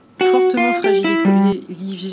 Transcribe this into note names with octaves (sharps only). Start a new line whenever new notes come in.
F#4
F4
G4
E4
G3